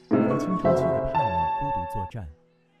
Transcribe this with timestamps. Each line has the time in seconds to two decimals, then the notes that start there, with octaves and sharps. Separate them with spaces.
0.11 A2 C3 G#3
0.26 B3 D4 C#6
0.64 F1 C#3 F#4 C5 E5
1.15 C#5 A5